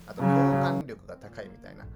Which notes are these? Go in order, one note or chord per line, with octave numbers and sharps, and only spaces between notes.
C#3 F#3